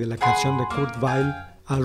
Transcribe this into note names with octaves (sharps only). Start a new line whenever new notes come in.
G#4 F#5 B5 C6
A#3
F5 G5 G#5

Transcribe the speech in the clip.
de la canción de Kurt Weill al